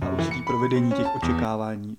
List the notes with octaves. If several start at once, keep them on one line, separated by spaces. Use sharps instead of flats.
F#2
E3
C#7
B5
C4
C#4
A5
E2